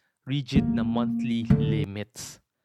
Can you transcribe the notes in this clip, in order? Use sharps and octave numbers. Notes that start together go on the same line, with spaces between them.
A#3
D3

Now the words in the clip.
rigid na monthly limits.